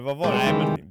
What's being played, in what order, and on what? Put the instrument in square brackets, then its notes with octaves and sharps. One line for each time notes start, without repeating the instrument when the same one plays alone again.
[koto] G3 [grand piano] G#3
[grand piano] D#3 [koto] E3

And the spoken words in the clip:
Vad var det Nej, för men- någonting?